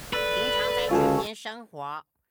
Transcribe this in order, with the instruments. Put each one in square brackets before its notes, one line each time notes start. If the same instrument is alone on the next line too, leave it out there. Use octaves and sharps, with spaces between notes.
[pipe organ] A4 D5 [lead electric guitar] B4
[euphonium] C#2 [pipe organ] D3 C#4 F#4 [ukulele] F4 G#4 A4